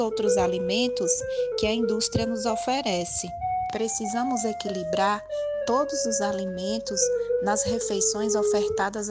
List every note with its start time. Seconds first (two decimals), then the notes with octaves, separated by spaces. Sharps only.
0.11 A4
0.26 B4
1.20 C5
1.36 B4
1.52 A4
1.75 A4
1.83 A#4
2.15 C5
2.47 F5
3.41 F#5
3.72 G5
4.04 F#5
4.35 F5
4.67 D#5
5.29 D5
5.61 C#5
6.87 C5
7.01 B4
7.16 A#4
7.29 B4
7.50 C#5
7.66 B4
7.81 A4
8.13 G#4
8.29 G#4
8.67 A4